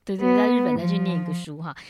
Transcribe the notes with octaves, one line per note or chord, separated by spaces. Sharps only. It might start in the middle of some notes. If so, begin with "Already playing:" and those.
B3
F3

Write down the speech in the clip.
对，对对，在日本再去念一个书哈。